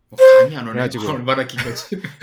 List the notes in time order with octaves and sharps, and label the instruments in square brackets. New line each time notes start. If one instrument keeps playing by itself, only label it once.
[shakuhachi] C5